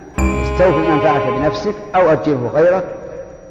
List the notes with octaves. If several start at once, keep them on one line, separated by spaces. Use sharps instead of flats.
C2 G#3 D7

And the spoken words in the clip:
استوفي المنفعة بنفسك أو أجره غيرك